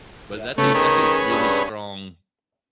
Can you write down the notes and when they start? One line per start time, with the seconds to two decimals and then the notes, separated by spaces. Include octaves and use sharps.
0.58 C#3 A3 B3 C#4
0.74 D#3 C#4 G#4 B4
1.30 G2